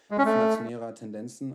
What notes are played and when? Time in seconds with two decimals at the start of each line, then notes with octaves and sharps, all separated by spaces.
0.11 G#3
0.18 C#4
0.26 A3